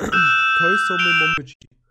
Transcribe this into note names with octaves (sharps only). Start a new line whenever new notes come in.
E6 F#6 G6 E7
D7 F7 G7